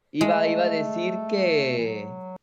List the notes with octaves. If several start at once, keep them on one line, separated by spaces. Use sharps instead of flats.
G#3 A3
E3
F#3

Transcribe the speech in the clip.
Iba, iba a decir que,